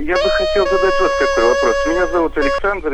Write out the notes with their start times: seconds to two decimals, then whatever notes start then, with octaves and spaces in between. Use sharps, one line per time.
0.15 C#5
0.21 D#5
0.65 C#5
2.41 C#5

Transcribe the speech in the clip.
я бы хотел задать вот какой вопрос. Меня зовут Александр,